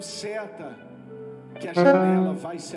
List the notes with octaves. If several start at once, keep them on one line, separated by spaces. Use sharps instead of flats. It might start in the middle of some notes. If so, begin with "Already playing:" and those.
F3
C#4
F#3